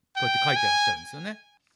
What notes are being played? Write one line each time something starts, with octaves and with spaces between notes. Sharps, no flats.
G5
G#5